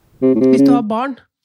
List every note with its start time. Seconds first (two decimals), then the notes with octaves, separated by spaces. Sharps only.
0.22 C3
0.35 A2
0.40 C3
0.58 C#3